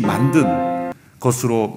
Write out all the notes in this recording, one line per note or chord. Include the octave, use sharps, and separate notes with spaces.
F3
C4 F4